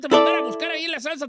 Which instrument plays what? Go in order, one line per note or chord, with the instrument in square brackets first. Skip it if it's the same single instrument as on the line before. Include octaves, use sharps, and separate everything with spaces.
[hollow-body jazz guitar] E4 A4 D5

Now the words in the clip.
te mandara a buscar ahí la salsa